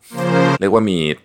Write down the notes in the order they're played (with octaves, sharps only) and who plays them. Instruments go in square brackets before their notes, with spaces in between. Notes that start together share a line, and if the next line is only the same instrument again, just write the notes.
[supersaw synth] C#3 F3 A#3 C5